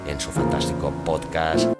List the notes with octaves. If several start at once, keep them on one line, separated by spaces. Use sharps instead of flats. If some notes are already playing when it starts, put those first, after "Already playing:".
Already playing: F#2
E2 C#3 F3 A#3
A#2 F3 A3 C4 E4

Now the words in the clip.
en su fantástico podcast